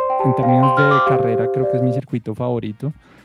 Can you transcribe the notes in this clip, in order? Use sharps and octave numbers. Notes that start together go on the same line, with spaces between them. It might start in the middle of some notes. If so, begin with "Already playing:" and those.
Already playing: C5 D5 C6
G5
G4 A5
F5
C5 G5
C6
C5 F6
D6
G4 F5
G4
D5